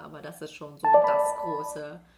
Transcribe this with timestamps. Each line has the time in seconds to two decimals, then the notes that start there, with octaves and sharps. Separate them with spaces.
0.85 A5
0.94 D5
1.04 B5